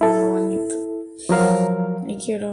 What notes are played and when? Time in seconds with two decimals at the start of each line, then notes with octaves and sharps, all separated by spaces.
0.01 E4 A4
1.29 F3 F#3 A#4 F5